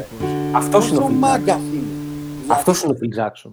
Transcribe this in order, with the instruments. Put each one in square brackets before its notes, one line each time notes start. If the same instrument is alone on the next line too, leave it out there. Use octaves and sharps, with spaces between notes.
[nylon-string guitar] D3 F#4